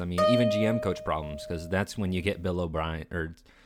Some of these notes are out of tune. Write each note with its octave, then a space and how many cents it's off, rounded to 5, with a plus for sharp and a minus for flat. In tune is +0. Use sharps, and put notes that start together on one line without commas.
D#5 -15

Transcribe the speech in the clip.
I mean, even GM coach problems because that's when you get Bill O'Brien or